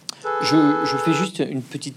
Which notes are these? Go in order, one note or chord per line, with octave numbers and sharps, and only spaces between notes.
G#4 A4 B4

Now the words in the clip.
Je, fais juste une petite